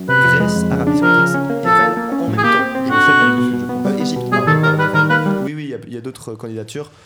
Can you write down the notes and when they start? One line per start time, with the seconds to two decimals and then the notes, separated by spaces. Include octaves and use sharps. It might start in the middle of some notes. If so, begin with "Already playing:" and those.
Already playing: F#2
0.09 C3 B4
0.24 F2
0.40 G#3
0.56 F2
0.71 C#3
0.87 D4
1.02 F3 A#4
1.18 C#3
1.34 C#4
1.50 A#3
1.65 F3 A4
1.81 A#3
1.97 A#3
2.12 C#4
2.28 A2
2.38 G#4
2.43 A#3 G4
2.59 C4
2.75 C4
2.90 D3 F#4
3.07 D3
3.22 B3
3.38 B2
3.53 B2
3.69 B3
3.85 G3
4.00 B3
4.16 B2
4.32 G3 G#4
4.47 D#3 A4
4.63 G3 A#4
4.78 G3 B4
4.94 D#3 A#4
5.10 A#3 B4
5.26 G3